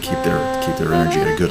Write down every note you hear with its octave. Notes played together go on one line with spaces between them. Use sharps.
C4
F4
F4
G4
A4